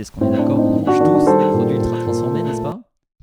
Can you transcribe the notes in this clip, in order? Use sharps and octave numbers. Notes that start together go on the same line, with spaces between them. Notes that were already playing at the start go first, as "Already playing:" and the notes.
A2 C4
D4
A2
C4 D#4
D#3
D4 F#4
D#3 D4
D4
G3 A4 C5
A#2
A#2
A#2
A3